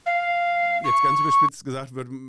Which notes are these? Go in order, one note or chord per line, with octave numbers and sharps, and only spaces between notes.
F5
C#6